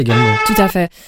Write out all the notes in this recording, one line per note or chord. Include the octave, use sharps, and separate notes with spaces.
A4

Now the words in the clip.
également. Tout à fait.